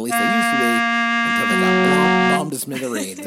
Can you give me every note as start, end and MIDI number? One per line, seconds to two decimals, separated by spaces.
0.11 2.35 58
1.52 2.47 54